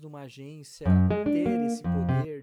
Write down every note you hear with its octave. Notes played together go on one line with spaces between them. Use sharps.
F#2
G#3
D4
A#3
F2
C3